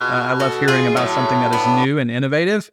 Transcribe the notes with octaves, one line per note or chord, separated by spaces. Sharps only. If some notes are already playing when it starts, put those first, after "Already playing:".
Already playing: B2 F4 G#4
F#4 A4
F4 G#4
A2 F#3 A3
B3 D4